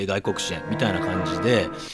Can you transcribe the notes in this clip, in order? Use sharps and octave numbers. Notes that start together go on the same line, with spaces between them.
G1 A#4 C5 G#5
D#3 E4
F#1 D#6 E6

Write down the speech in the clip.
えー外国支援みたいな感じで